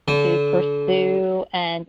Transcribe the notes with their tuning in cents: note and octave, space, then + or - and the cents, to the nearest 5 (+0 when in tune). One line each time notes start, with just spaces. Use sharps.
D3 -35 A5 -35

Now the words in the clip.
to pursue and